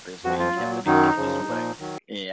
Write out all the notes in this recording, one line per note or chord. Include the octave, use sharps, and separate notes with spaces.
F2 F3 F#4
F4
A#2 F#3
F#2 D#3 F#3 D#4
F#2 C#3 F3
A#2 F3
D#3 F#3